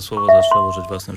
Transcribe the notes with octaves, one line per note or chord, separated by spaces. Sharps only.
C#6
E5
E5
C6